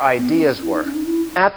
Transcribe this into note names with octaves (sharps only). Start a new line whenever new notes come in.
B3
C#4
E4
D#4
C#4
D#4
E4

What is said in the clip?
ideas were, at